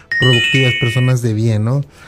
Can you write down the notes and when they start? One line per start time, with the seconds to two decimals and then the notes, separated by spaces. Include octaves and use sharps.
0.12 A#6
0.22 F#7
0.33 D#7
0.44 E7
0.55 C#7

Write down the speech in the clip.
productivas, personas de bien, ¿no?